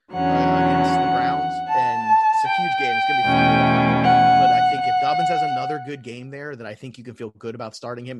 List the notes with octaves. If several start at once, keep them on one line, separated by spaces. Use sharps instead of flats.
E2 D3 F#3 C#4 F#5
A5
G5
E2 B2 A3 C#4
F#5
F#5